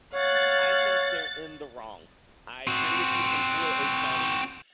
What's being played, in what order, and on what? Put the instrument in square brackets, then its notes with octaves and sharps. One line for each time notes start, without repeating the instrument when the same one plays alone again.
[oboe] C#5 [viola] F5 F#5 [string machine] A6
[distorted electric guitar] C4 F#4